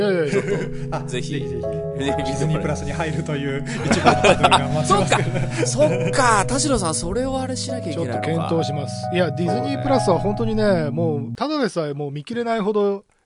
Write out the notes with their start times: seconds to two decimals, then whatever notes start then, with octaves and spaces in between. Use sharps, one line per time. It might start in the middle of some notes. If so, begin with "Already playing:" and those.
Already playing: C#3 E3 G#4 B4
0.22 C#3
0.52 B3
0.81 C#3
1.11 E3
1.41 E2 G#4
1.63 C#5 E5
1.71 D#3
2.00 E2
2.08 E5 G#5
2.31 F#3
2.60 E2
2.91 D#3
3.20 B3
3.50 C#3
3.81 F#2
4.10 F#3 D#5 F#5
4.40 B3
4.70 C#3
5.00 B2
5.30 A#3
5.60 B2
5.89 C#4 B4 D#5
6.20 B2
6.49 A#3
6.79 G#2
7.09 F#3
7.39 G#2
7.69 C#4 C#5 E5
7.99 G#2
8.14 D#5 F#5
8.29 F#3
8.58 B2 D#5 F#5
8.89 G#3
9.03 D#5 F#5
9.18 B2
9.48 C#4 D#5 F#5
9.78 B2
9.87 F#5
9.93 E5 G#5
10.08 G#3
10.38 A#2
10.68 A#3
10.98 A#2